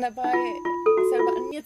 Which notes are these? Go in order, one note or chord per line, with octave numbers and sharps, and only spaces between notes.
D#4
F4
F4
A4
F#4
F4